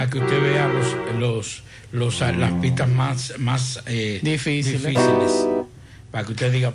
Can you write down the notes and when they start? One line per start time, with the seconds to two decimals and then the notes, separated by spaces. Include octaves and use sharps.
0.17 F#3 E4 G4 A#4
2.09 F2
4.95 G3 B3 D#4 E4 F#4 G4